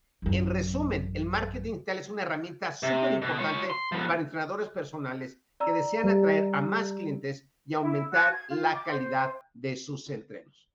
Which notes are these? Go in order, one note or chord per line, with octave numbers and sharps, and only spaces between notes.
A1 F#2
C3
B2
F4 C#5
C6
F3 B3
D5 A#5 E6
G3
E4
F#4
G#6
F4
D6
C5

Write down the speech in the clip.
En resumen, el marketing digital es una herramienta súper importante para entrenadores personales que desean atraer a más clientes y aumentar la calidad de sus entrenos.